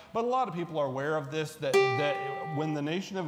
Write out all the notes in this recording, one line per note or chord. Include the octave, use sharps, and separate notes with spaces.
G4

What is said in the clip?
But a lot of people are aware of this that, that when the nation of